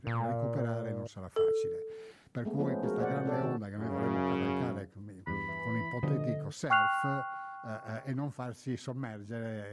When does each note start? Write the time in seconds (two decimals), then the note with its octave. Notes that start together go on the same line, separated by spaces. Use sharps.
0.07 A#2
1.36 A4
2.45 G#3 A3 B3
2.59 F3 A3 B3 C#4 F4 C5
2.83 G#3 F4 F#4 A#4
2.99 A#2 C5 D5 F#5
3.26 C#4 A4 D5
3.42 D#3 F#4
3.78 F#2 C#3
5.27 E2 G2 B5
5.48 E3
6.03 B2 D3 F3 G3 D#5
6.70 G5 C#6 F6 F#6 C7 F7